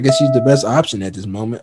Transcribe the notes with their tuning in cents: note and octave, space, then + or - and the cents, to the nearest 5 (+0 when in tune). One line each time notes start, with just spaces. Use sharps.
E5 -15